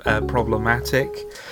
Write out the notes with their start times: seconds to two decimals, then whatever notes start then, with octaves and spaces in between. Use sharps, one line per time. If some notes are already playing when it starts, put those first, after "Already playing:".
0.06 C#2 C#3 G#3 C#4 G#4
0.22 F#4
0.37 G#4
0.52 F#4
0.68 G#4
1.00 G#4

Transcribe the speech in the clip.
uh, problematic.